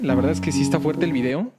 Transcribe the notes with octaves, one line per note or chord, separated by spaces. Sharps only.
F#2
C#3
E3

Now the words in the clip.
La verdad es que sí está fuerte el video.